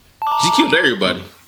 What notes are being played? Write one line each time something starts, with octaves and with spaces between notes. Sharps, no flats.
A5 A#5 D6